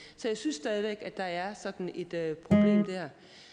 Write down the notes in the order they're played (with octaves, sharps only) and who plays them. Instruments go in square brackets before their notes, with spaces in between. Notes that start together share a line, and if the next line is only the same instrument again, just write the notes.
[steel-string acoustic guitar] G#3